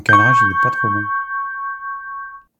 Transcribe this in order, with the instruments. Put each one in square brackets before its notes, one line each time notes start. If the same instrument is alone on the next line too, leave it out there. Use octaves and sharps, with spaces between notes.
[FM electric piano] C#6 G6